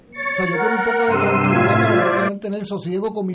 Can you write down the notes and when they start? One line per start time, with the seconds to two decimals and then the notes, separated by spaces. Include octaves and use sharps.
0.12 C#5 A6 C#7
0.52 A#4 F#5
1.07 G2 C3 C6 E6 D#7
1.48 A2 F4 E5 G#6
1.92 C5 D5